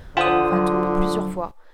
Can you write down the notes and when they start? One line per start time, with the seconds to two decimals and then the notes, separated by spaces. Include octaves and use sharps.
0.17 D3 F4 C5 F#5 D#6
0.52 F#3